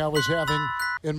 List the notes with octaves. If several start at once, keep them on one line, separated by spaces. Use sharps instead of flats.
C6 F#6 B6 F#7
B5 E6 A6
F#6 B6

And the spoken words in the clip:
I was having. In